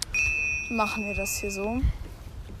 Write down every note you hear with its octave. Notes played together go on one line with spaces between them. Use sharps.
D#7 E7